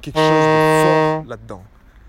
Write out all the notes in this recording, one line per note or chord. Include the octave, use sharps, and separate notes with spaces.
D#3